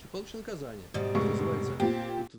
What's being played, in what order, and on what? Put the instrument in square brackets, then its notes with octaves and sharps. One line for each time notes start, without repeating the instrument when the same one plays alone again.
[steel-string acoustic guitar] G#2 B2 G3
[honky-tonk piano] F1 G#3 C#6
[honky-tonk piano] A#2 G4 [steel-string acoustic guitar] C4